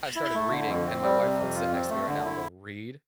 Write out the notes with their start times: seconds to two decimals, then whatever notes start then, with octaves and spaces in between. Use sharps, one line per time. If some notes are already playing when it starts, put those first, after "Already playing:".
0.16 E4
0.34 A3
0.50 D3
0.68 F2
0.86 C4
1.03 G3
1.21 C3
1.38 F2
1.55 F4
1.72 C4
1.89 A3
2.07 D3
2.25 E4